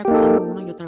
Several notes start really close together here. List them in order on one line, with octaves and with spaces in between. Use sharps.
G4 A#3 D#4 A4